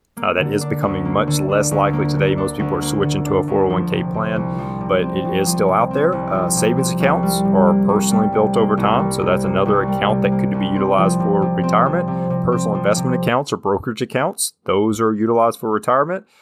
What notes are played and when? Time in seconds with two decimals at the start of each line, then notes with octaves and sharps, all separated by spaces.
0.17 A#3
0.39 D3
0.61 D4
0.83 D2
1.05 A#3
1.27 D3
1.49 D4
1.71 D2
1.93 A#3
2.16 D3
2.38 D4
2.59 D2
2.82 A#3
3.04 D3
3.26 D4
3.48 D2
3.70 F3
3.92 C3
4.14 C4
4.36 C2
4.58 F3
4.81 C3
5.02 C4
5.25 C2
5.46 F3
5.68 C3
5.91 C4
6.12 C2
6.34 F3
6.57 C3
6.78 C4
7.00 C2
7.23 G3
7.45 C3
7.67 A#3
7.89 C2
8.11 G3
8.33 C3
8.56 A#3
8.77 C2
8.99 G3
9.22 C3
9.44 A#3
9.66 C2
9.88 G3
10.09 C3
10.32 A#3
10.54 C2
10.76 C4
10.98 F3
11.20 C3
11.42 C3
11.63 C4
11.86 F3
12.08 C3
12.30 C3
12.52 C4
12.75 F3
12.96 C3